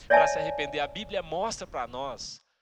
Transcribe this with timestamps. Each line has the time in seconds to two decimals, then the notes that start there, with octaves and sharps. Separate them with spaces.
0.10 C#5 D5 E5 G#5 A5